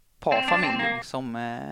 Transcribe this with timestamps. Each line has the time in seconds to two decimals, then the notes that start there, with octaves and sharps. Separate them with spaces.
0.32 C4
0.48 D4
0.63 C4
0.79 A#3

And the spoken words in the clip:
par familjer som